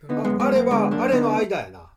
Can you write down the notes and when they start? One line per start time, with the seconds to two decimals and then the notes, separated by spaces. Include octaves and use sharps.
0.09 D3 B3 D#4
0.25 G#3 B3
0.30 F#2
0.40 G#3 B3
0.50 F#2
0.56 A#3
0.71 D3 G#3 B3
0.91 F#2 A#3 D4
1.12 D3 B3 D#4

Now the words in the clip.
なんか。ああれはあれの間やな。